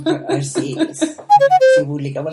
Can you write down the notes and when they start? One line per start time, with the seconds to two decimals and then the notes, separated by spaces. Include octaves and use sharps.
1.30 G#5
1.40 C#5
1.50 F#5
1.60 C5